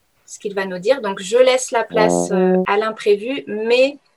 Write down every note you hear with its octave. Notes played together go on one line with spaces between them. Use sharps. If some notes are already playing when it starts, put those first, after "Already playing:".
F2
F#3